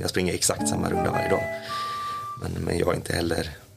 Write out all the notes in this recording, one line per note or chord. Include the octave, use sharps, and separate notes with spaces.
A3 D4 G#5
G4 D#5 G5
E5 G#5
D6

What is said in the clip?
Jag springer exakt samma runda varje dag. Men, men jag är inte heller